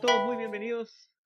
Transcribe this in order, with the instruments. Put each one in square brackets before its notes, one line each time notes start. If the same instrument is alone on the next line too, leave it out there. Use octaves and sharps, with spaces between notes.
[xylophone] B4 E5 G5 B5 B6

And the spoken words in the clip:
todos muy bienvenidos